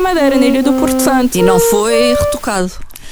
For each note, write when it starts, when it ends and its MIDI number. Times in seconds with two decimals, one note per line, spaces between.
0.16 0.53 61
0.59 1.25 60
1.38 1.75 70
1.87 2.33 74